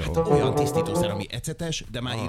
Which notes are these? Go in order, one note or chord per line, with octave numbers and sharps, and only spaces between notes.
E3
D3
C3
D3
E3
F3